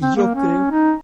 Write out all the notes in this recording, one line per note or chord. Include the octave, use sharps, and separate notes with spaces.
C4
A#3
C#4
D#4